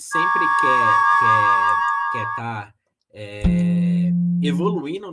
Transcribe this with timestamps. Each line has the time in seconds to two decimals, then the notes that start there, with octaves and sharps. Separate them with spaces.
0.13 A#5 C#6 D6 G#6
3.44 F3